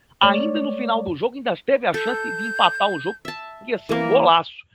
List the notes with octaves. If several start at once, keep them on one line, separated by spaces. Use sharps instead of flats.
G#3 A3 C#5 D5
A4 G6
E5 A5
E3 A#3 A#4